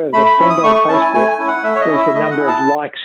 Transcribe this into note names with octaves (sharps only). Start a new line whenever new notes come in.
A3 B5
B5
C#4 E4
D#6
A3 C#6
C#6
C#4 E4 A5
G#5
A3 G#5
G#5
C#4 E4
F#5
A3 E5
C#5
D#5
C#4 E4
E5
A3 D#5
F#5
E4 G#4
A5